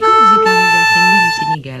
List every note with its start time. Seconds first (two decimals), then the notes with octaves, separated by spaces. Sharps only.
0.01 A4
0.45 A5